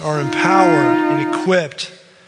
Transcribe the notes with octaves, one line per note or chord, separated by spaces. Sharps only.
D#4 F4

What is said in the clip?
are empowered and equipped